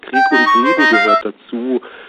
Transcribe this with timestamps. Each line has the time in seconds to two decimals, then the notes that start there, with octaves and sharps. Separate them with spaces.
0.14 G5
0.32 D#4
0.46 C#6
0.64 C5
0.79 D#4
0.93 F5
1.07 E5